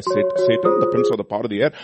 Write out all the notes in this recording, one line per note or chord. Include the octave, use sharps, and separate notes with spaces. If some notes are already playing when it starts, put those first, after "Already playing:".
F#4 C#5 C6
F#4 C#5
F4 G#4 C5 D#6
F4 G#4